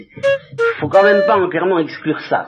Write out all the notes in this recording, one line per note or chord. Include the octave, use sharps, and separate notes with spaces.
C#5
A#4
D5